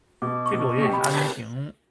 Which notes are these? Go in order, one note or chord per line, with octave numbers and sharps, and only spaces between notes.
B2 D6
C#6
B2
C#6
G4 C#6
B5